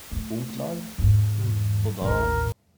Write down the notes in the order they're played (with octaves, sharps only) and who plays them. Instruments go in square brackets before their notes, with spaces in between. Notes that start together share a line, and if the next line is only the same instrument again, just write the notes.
[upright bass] A3
E2 G#2
[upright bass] A1 D#2 [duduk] A#4